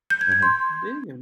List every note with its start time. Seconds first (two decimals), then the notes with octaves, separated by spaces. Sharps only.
0.10 G6
0.21 G#6
0.32 G#6
0.42 C6